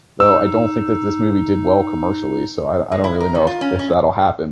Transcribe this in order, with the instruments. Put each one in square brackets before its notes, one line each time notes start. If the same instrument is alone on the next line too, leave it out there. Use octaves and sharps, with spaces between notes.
[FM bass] D#4 [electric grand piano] E6
[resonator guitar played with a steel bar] G#3
E4
A#4
D#3
F4
C#4
C#4